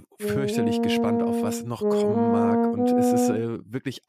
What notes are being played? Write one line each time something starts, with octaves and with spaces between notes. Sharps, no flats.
G#3
A#3
G#3
A#3
B3